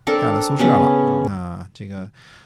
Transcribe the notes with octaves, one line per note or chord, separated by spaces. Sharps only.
C4 D4 A4 A#4
C#3 B3 C#4